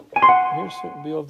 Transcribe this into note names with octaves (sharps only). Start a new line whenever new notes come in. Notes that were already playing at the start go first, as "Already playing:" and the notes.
G#5
C6
F#5